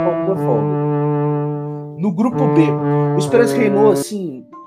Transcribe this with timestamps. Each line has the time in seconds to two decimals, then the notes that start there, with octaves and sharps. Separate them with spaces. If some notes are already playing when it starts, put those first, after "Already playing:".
Already playing: E3
0.38 D3
2.33 D3
2.81 D3
3.30 C#3